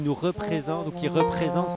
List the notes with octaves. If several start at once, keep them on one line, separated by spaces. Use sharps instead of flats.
G#3
G3
F3
A#4